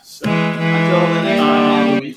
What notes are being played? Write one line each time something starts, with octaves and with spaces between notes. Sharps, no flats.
E3 G#3
E3 G#3
G3 A#3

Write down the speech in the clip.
So Until the next time. Um, movie.